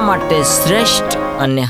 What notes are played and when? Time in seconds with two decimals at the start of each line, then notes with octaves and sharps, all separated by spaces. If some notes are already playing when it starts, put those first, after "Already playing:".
Already playing: F2 D#3 A#3 D#4 C#5
0.21 D#3 C#5
0.39 D#5
0.50 C4 C#5
0.78 G#3 C5 D#5
1.07 D#4 C#5 F5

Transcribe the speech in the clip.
માટે શ્રેષ્ઠ અને